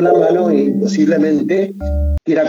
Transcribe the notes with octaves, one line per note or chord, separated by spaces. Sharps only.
G#4 A4 C#5 D5 F5
G#3 F4
G3
D2 D5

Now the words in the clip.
la mano y posiblemente quiera